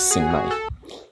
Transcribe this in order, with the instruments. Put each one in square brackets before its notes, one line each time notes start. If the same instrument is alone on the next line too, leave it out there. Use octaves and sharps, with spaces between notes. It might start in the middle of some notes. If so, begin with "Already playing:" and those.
Already playing: [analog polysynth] F#4
G#4
G#4
A4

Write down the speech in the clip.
Sinai.